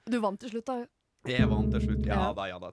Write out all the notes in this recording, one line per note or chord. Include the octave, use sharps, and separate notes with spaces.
C#2 B2 G#3 A3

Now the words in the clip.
Du vant til slutt, da. Jeg vant til slutt. Ja, da, ja da.